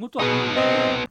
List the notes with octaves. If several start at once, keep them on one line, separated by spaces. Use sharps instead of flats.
B2 B3 D#4 G#4
C4 D#5